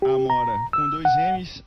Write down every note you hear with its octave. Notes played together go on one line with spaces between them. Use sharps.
G4
A#5
E6
F#5